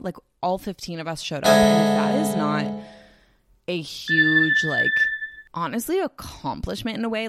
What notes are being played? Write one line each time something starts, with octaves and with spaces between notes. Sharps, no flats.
G#2 D3 E4 D#5 G#5
A6